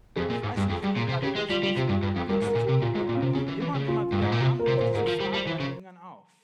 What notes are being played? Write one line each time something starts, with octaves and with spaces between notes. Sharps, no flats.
F2 G#4
A#2
G#2
G2
F2
G2
A#2
C3
C#3 G4
G#3
G3 F4
G3
C3 G4
G2
G2
F2
G2 A#4
G#2
A#4
A#2
G4
C3
A#2 F4
G#2
F4
A#2
C#4
C3
C#3 C#4
E3
E3
C#3
F4
G2
G#2
A#2
C3 F4
A#4
C3
A#2 C5
G#2 A#4
F3
G3
G3
E3
C#3